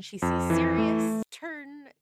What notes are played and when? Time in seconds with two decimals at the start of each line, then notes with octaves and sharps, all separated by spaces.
0.22 F2
0.50 E3
0.78 A3